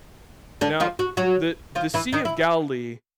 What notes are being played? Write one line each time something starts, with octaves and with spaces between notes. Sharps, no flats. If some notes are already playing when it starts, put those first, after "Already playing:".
D3 D4
F3 F4
F#4
F#3 F#4
F3 F4
E3 E4
D#3 D#4
E4